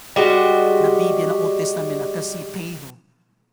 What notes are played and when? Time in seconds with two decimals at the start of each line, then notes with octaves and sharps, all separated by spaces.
0.16 G3 G#3 F#4